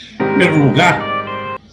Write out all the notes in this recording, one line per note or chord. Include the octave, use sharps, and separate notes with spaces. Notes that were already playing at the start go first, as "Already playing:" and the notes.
G#2 D#3 G3 C4 G4 A#4
D#4
D5
C5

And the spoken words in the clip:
primeiro lugar,